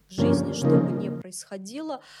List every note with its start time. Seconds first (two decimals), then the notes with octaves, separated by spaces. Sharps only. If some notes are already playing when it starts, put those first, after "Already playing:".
0.18 G2 D3 F3 A#3 C#4
0.62 C#3 F3 A#3 D#4